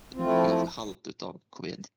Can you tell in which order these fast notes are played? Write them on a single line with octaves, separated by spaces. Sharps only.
C4 F4 A3 E4 F3